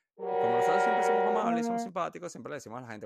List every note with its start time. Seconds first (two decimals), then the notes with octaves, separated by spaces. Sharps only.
0.19 F#3 G3 G4 A#4
1.41 A#3